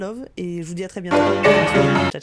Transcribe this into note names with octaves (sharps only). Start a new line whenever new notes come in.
G2 D4 F4 B4
G3
D2 G#3 D5 A#6 C#7 E7
D#2
C#3 G3 F4
F#2